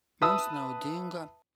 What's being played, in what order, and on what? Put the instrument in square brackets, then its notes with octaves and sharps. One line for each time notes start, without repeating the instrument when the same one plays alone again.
[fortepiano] B4 E5 A5 D#6 E6